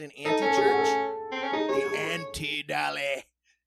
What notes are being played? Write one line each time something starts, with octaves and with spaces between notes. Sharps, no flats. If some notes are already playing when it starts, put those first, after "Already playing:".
D#4 A4
C#4 A4
C#4 G#4
F#4
A4
C4
C#4
D#4 G#4
G#4 C#5
G#4